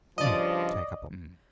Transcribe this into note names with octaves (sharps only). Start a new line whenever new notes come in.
G2 C#3 F3 D5 D#5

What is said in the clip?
อืมใช่ครับผมอืม